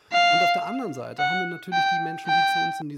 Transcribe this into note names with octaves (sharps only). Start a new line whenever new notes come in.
F5
F#5
G5
G5